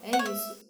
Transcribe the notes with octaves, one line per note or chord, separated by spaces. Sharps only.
F#5
C#5
E5